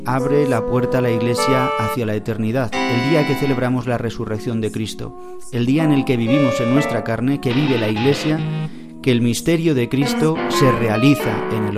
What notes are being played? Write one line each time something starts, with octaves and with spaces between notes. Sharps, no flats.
B3
A4 D5
C4 E4 G4 F#5
C4 E4
C#5 D5
A#3 A4 E5
B3 C4 D#4 G4 A#4 B4
D#4 E4 A5
G#2 D3 G#5
D#4 F4 B4 C5
D#3
A#3 B3
C3 B3 F4
C#2 F4 C#5 C6
G2 A3
D#5
F#3 F#4 A4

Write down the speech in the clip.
abre la puerta a la Iglesia hacia la eternidad, el día que celebramos la resurrección de Cristo, el día en el que vivimos en nuestra carne, que vive la Iglesia, que el misterio de Cristo se realiza en el